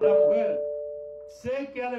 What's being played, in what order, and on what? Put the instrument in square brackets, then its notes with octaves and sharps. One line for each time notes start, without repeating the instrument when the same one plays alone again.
[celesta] A4 D5